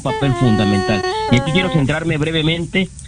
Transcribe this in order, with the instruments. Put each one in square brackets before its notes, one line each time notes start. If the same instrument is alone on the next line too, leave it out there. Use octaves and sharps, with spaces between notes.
[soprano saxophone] A4
F#4
F4
F#4
F#4
A4
C#4
C4
C#4
C4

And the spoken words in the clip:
papel fundamental. Y aquí quiero centrarme brevemente